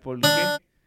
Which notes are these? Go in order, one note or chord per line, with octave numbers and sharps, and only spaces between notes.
D4